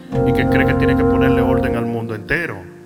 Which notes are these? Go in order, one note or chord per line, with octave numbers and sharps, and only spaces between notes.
F1 B1 A#3 C4 A#4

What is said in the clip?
y que cree que tiene que ponerle orden al mundo entero.